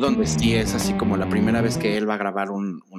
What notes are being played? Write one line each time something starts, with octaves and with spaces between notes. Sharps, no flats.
A3
D#2
A#1
G2
G3
F#2
F#2
A#2
B2
E3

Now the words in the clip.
donde sí es así como la primera vez que él va a grabar un,